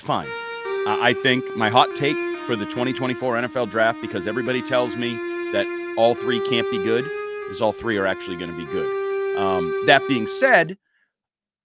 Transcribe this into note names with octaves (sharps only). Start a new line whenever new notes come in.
A#4
G4
G4
F4
D#4
F4
D#4
D#4
F4
D#4
F4
G4
G#4
G4
F4
G4
G4